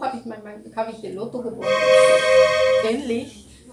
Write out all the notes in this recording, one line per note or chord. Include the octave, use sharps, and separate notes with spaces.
C5 D#5 C#6